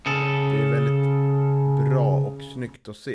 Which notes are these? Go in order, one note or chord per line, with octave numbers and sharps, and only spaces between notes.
C#3 A4